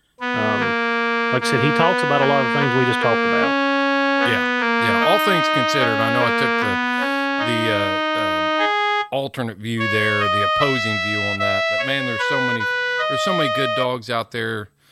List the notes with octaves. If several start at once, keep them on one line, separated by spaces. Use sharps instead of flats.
B3
A#3
A#3
B3
A#3
B3
A#3
C#4
B3
A#3
D#4
C#4
A#3
B3
C#4
D#4
G#4
C#5
D#5
E5
E5
C#5
B4
B4
D#5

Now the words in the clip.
Um, like I said, he talks about a lot of the things we just talked about. Yeah, yeah. All things considered, I know I took the the uh, uh, alternate view there, the opposing view on that. But man, there's so many there's so many good dogs out there.